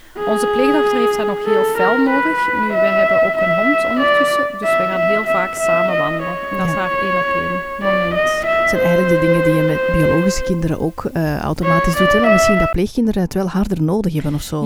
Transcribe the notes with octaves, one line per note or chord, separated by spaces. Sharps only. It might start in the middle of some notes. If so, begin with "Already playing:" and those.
G#4
A4
A#4
B4
E5
E5
D5
E5
E5
E5
E5
D#5
C#5
D5
D#5
E5
C5
C5
C#5
D5
E5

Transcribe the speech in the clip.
Onze pleegdochter heeft dat nog heel fel nodig. Nu, wij hebben ook een hond ondertussen, dus wij gaan heel vaak samen wandelen. En dat Ja. is haar één op één moment. Het zijn eigenlijk de dingen die je met biologische kinderen ook eh, automatisch doet. Hè? Maar misschien dat pleegkinderen het wel harder nodig hebben of zo.